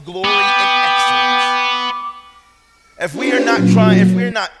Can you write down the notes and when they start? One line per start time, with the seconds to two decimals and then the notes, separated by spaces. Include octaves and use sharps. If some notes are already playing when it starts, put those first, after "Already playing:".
0.25 B3 G5 D6
3.11 C#4 D4 F4 G4 B4 C5
3.55 A#2 F#3